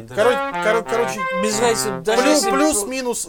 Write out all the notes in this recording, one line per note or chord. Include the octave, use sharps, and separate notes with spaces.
C#4
F3
C3
C5
C3
G3
G4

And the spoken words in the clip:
даже- Короче, коро- короче Без разницы, даже плюс, если... плюс-минус